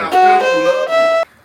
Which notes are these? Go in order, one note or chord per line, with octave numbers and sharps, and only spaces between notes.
F#4
C5
E5